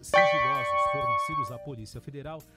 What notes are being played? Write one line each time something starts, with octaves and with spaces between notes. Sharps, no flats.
D5 G5 C#6 B6